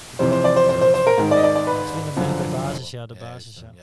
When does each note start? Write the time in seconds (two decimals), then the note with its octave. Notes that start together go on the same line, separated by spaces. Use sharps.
0.19 F2 C3 E3 C5
0.32 C5
0.44 D5
0.56 C5
0.69 C5
0.81 C5
0.94 C5
1.07 A#4
1.18 G#2 D#3
1.31 D5
1.37 D#5
1.44 D5
1.55 D5
1.67 B4
2.16 F#2 D3 F3